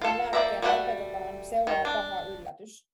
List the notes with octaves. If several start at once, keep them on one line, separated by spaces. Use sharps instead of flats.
F4 A4
F3 A#3 D5 E5 A#5
G3 A3 F#4 A#4 F#5
D#3
D4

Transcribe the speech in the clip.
kun lääkkeet lopetetaan, seuraa paha yllätys.